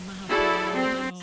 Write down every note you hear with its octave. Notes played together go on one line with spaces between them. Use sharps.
E4 F#4 G#4 A4 D5
C4